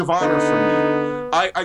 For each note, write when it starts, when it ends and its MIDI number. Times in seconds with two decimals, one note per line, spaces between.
0.21 1.24 50
0.21 1.36 59
0.21 1.07 63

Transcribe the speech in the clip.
of honor for me. I, I